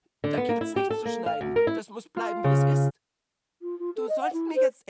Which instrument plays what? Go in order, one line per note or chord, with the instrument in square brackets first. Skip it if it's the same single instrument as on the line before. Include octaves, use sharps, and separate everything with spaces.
[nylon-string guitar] D3
B3
A#3
E4
G4
A4
A#3
F5
D2
A#4
E4
[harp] F4
C#3
[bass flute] F4
F4
A4
D#5
F#5
E4
C5